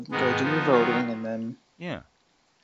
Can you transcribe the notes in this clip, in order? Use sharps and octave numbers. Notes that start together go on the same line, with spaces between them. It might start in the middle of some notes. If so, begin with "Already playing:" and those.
G#2 D#3 G#3 B3
F3 B3 D#4
D#3 F#3 B3 F4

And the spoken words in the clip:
Go do your voting, and then Yeah.